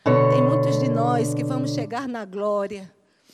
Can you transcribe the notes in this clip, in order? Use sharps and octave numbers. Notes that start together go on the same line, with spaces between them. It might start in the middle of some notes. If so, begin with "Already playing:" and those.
B2 D3 C#5